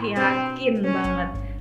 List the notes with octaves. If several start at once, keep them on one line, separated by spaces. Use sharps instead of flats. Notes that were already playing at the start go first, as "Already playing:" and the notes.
C4
C#4